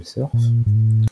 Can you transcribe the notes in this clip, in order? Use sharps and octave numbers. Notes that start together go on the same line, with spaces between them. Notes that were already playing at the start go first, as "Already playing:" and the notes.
A#2
G#2
A2